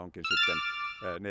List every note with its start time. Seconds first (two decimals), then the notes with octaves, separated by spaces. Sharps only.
0.24 E6
0.31 F6
0.37 A6
0.43 D6